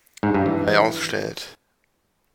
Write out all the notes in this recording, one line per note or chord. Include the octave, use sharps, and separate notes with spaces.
G#2
G2
E3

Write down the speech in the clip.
herausstellt.